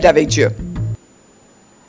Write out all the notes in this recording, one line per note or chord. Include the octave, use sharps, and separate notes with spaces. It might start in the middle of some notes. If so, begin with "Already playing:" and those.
G#3
A2
F3
A1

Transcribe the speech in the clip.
d'avec Dieu.